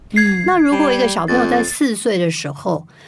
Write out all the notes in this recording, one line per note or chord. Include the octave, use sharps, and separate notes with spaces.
G#6 C7
G3
F2 A6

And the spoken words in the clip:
嗯，那如果一个小朋友在四岁的时候，